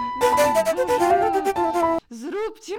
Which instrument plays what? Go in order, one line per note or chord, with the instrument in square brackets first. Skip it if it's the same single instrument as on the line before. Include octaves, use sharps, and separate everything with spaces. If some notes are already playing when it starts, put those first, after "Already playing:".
Already playing: [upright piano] B5
[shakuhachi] B4 [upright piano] A5
[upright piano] B5
[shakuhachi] D5
[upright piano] A5
[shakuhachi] E5
E5
C5
[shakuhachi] B4 [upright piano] A5
[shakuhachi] F4 [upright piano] G5
[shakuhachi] G4 [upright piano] F5
[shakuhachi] A4 [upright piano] G5
[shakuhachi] G4
G4
[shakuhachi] F4 [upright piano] A5
[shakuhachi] E4
F4
[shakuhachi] E4 [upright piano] B5